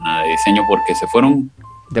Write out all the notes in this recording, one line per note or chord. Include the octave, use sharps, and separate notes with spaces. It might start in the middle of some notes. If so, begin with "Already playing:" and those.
A5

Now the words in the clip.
nada de diseño porque se fueron de